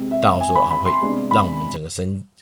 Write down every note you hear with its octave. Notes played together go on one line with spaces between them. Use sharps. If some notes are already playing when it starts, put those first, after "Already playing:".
Already playing: C3 G#3 C4
E5
G#5
B5
B5
C6
C3 G#3 B3 D4
B5